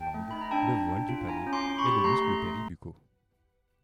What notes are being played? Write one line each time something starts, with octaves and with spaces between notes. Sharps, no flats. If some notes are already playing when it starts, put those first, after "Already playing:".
Already playing: G5 A5
A3
D#4 B5
A#5
D4 G5 A5
D4
D4
F4
E4 G#5 A#5
C#4
C6 D6
C#4
B5 C#6
G4
A3 A#5 C6
A3
A3